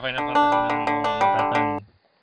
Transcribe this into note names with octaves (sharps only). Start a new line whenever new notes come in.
D3
D4
G3
D3
D3
D4
G3
D3
D3